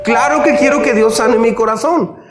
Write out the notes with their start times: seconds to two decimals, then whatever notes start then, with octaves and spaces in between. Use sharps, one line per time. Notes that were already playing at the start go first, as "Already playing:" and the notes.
Already playing: D5
0.10 G#5
0.15 F#5
0.38 D5
0.59 B4
0.80 A4
1.03 A4
1.25 B4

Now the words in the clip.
Claro que quiero que Dios sane mi corazón.